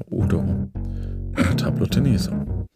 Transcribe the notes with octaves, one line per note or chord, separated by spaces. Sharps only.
D#1 F#2 C3 G3
F#1
B2 D#3 A3
A1 D2 F3 G3
D2 E3 G#3
A#1 F#2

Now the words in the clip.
Udo äh, Tabloteneso.